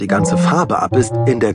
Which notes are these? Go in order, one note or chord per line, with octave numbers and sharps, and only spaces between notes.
G3
E3
F3
A2
A#2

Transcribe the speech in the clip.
die ganze Farbe ab ist, in der